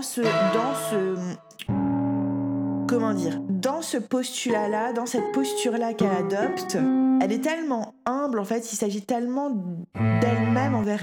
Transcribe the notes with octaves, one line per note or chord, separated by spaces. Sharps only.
A2 D#3 E5
A#2 G3 C4 C#4
A#4
G#4
G3
F#4
C4
A2